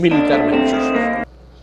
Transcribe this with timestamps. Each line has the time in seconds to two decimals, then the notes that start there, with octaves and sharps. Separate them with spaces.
0.11 D#2 D4
0.32 A3
0.52 A3 C4
0.73 D#3
0.94 D#2 A#3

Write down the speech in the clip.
Militarmente. Sí, sí, sí.